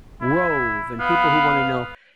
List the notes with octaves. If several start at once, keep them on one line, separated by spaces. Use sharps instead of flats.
E4
B3 F5